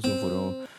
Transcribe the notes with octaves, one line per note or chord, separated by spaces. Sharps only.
C4